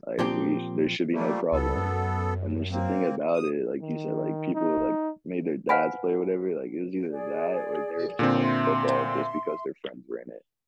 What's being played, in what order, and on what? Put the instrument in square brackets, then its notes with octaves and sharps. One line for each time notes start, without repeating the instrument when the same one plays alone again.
[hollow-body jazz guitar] A#2 F3 C4 G4
[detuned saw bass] F3 [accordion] G3 A3 A#3
[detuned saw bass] C#2 [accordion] B3 A4
[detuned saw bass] F#2
[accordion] A#3 C4
D#6
[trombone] D#3
D#4
[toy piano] B4 C5 F5 F#5 G#5 B5
[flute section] G#4 D5
[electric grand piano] A#2 D3 C4
[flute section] E5 C6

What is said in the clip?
Like we there should be no problem. And there's the thing about it, like you said, like people like made their dads play or whatever. Like it was either that or they were Yeah. just playing football just because their friends were in it.